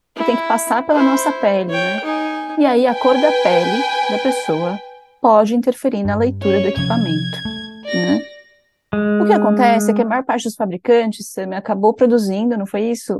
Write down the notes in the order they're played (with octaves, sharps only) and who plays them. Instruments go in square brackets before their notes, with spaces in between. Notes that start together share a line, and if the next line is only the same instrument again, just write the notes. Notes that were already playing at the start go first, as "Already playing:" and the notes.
[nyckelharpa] E4
E4 C5
C#5 G5
D#4 G#5
[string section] B4 G5 G#5
[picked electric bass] G2
[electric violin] C#4 C#5
[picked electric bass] C3 F3 C#4 [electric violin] G#6
[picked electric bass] A3
[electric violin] D5 A#6
[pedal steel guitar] G#3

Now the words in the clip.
que tem que passar pela nossa pele, né? E aí a cor da pele da pessoa pode interferir na leitura do equipamento, né? O que acontece é que a maior parte dos fabricantes acabou produzindo, não foi isso?